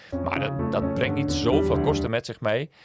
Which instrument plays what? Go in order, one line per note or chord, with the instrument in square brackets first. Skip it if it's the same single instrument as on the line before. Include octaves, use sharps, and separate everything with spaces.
[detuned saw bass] F2 [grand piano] C#4
[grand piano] C#3
[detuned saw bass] F2 [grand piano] A3
[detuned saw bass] F2 [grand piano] C#4
[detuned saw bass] G2 [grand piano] D3
[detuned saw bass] E2 [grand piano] D3
[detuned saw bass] E2 [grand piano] G3
[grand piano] D2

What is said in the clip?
Maar dat, dat brengt niet zoveel kosten met zich mee.